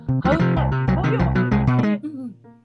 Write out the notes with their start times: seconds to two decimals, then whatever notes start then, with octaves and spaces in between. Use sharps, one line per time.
0.09 C3
0.24 D2 F3
0.31 E3
0.39 C3 F3
0.56 C2
0.71 C3
0.87 C2 F#3
1.03 C3 D#3
1.19 C2 F3
1.35 B2 F#3
1.51 C2 G#3
1.67 B2
1.79 A3
1.83 G#3